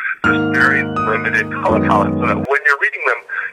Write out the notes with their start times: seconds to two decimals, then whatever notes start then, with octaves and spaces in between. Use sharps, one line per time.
0.24 G#2 D#3 A#3 F6
0.60 F#6
0.96 D#6
1.69 F#2 D#3 G#3 B3